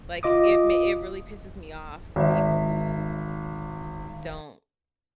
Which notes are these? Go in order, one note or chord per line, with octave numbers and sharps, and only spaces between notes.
F4 D#5 D6 D#6
G#1 E5